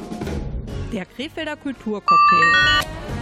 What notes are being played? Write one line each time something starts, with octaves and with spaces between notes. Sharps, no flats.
D6
A6
A#6
F#6
F#7